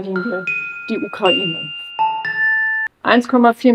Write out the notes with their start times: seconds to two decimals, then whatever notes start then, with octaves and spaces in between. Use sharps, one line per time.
0.16 F6
0.47 D#7
1.26 F7
1.99 A5
2.25 A6